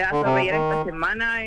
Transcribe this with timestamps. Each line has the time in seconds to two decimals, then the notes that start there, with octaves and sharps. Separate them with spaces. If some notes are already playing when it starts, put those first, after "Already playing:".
0.11 D3
0.24 C3
0.51 D#3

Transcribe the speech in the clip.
va a desarrollar esta semana